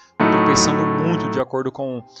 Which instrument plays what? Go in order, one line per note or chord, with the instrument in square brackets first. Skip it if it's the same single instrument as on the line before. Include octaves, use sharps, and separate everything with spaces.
[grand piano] A2 F#3 A3 D#4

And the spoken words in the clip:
tropeçando muito de acordo com,